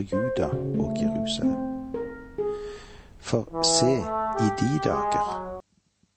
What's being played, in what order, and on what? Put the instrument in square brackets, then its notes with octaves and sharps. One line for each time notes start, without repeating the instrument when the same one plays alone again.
[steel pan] C5
F#4
C#3
A3
A3
C4
A#4
G#4
[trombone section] E3
A3
G4
G#3
F#3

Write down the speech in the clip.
Juda og Jerusalem. For se i de dager.